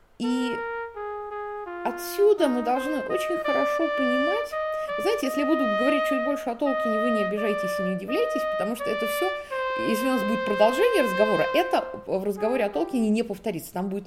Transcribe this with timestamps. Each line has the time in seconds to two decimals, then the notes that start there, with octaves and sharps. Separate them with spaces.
0.24 A#4
0.95 G#4
1.31 G#4
1.66 F4
2.38 D#4
2.74 C5
3.09 D#5
3.44 D5
3.80 D5
4.52 D#5
4.88 D5
5.23 D#5
6.66 D#5
7.37 D5
8.09 D#5
8.80 D5
9.52 C5
12.37 G#4
12.72 G4